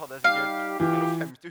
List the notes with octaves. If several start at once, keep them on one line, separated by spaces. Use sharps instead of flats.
G3 D#4 G4 F5
E3 F4 G4